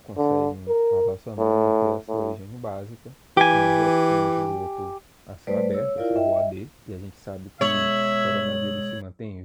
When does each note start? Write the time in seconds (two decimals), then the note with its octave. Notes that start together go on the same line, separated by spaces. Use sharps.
0.17 D3
0.68 A#4
1.38 A2
2.08 A2
3.37 E3 G4 G#5
5.47 G3 A3 B4 C5 D5
5.73 C#5 E6
5.97 E4 F4 A#4 D5 F5
6.15 D#5 E5 G5
7.61 B2 G#3 C#5 E5 E6 G#6 F#7